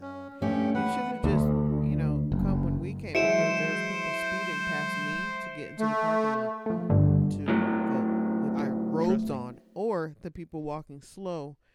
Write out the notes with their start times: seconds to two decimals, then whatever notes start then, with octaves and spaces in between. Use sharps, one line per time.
0.02 C#4
0.42 G2 A3 C#4 G4
0.75 E3 B4 F#5
1.24 D2
2.32 F#1
3.15 E3 F#3 G#3 C5 E5 C#7 D7 E7
5.78 A3
6.66 F3 A3
6.90 G1 G2 D3
7.48 F#2 A2 F#3